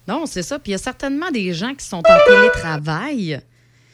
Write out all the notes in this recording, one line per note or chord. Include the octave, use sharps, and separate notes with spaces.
E5
D5
B4